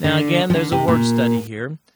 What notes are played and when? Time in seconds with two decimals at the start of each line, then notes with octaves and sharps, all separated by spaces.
0.04 D3
0.50 F3
0.55 D3
0.72 C3
0.88 A#2